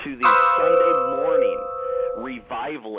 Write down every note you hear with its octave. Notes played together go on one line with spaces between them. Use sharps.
B4 C5 F5 C#6 D#6 E6